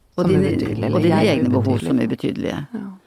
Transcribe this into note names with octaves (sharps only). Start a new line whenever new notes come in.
G1
A1
G#2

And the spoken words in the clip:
Og Som dine, ubetydelige, og dine egne behov som ubetydelige.